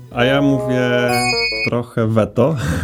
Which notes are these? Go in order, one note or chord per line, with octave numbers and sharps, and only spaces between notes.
G#3
F#4 C#7 D#7
A#3
A2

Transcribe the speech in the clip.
A ja mówię trochę weto,